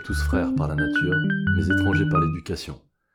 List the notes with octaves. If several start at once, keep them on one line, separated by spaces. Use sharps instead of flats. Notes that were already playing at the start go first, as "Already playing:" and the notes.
Already playing: F#6
D2
C4
D3
D4 G6
F#6
D#3
F#6
G3
G6
F#2 F#6
D4 F#6
D#3 F#6
D#6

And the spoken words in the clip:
tous frères par la nature, mais étrangers par l'éducation.